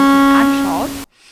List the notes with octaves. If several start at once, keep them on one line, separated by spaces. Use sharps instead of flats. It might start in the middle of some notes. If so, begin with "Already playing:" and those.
Already playing: C#4